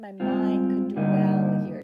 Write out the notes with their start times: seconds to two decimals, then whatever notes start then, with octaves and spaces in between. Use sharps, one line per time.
0.20 G2 D#3 G#3 C4 F4
0.96 G2 D3 G3 A#3 D#4